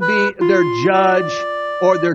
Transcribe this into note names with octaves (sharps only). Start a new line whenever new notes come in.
B4
F4 C6
D5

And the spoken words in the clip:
be their judge or their